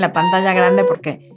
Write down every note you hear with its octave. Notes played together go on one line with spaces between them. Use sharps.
A#5
B4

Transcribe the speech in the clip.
la pantalla grande porque